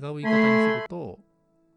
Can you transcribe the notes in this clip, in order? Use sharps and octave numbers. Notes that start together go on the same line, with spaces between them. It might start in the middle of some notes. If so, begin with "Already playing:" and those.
A3 G#5 B5 C6